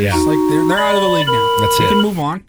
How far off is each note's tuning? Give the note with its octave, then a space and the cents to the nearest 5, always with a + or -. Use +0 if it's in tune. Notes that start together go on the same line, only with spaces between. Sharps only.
D#4 +0 F#4 +0
D5 +0 B5 +0
A#4 +0 B5 +0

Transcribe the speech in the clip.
yeah. Like they're they're out of the league now. That's we it. can move on.